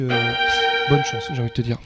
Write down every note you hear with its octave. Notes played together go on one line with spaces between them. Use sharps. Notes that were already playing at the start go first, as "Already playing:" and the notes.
A#4 G5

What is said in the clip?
euh, bonne chance, j'ai envie de te dire.